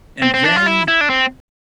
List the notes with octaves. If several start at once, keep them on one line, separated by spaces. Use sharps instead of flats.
C4
C4
D4
F4
E4
E4
D4
C4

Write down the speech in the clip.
and they